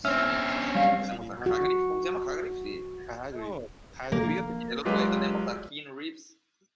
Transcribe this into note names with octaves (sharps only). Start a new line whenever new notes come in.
C4 C#4 E5 E6 F6
G3 F5
F#4
A#3
F#3 G#3 F4 G4 B4 D#5